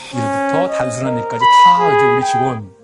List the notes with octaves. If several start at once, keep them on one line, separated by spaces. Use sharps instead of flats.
C#4
D#5
A#4
B5
G#4
G5